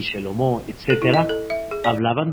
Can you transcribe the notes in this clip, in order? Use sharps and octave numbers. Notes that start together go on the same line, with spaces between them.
A4
E4
D#5
A4
E5
G#4
D5